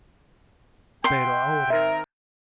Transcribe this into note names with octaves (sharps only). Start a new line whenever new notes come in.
E5 F#5 G5 C6
D#3 C4 A#4 E5